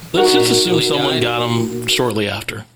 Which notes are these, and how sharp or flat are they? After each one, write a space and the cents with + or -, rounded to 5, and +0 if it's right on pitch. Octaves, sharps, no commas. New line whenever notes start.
D#4 -15 F#4 +0 A#4 +0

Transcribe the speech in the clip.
Let's just assume someone died. got him shortly after.